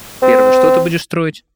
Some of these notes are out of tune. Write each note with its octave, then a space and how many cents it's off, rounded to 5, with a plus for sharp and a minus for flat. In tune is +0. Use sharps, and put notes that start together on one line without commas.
C4 -25